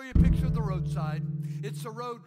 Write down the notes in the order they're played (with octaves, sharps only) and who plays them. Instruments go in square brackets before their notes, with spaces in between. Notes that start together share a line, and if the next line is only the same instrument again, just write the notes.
[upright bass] D3 E3